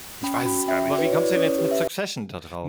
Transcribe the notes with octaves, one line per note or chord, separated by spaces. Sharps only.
C#4 G5 B5
F#4 G5 B5
C#4 E5 G5
F#4
B4
C#5
E4 B4 D5
C#4 C#5
G4 B4
E5